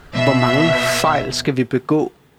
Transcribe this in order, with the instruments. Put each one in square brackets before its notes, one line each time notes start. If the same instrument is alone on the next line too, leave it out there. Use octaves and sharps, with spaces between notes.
[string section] B2 E5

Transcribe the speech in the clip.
hvor mange fejl skal vi begå,